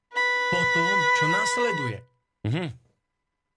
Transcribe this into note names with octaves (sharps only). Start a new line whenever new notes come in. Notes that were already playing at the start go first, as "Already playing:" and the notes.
B4 B5